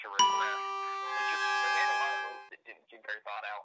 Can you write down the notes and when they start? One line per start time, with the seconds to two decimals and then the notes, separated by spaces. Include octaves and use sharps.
0.19 G4 B5
1.05 C5 G5 G#5